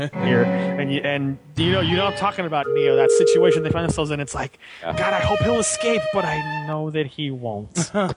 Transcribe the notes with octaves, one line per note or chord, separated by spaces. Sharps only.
A2 C#3 F#3 C4 B4
G2 C3
G#4 G#5
D5
G#4 A#4
D#5
D#5
A5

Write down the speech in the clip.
here. And you, and you know, you know, I'm talking about Neo, that situation they find themselves in. It's like, God, I hope he'll escape, but I know that he won't.